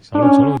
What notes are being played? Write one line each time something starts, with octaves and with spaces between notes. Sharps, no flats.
D4
C#4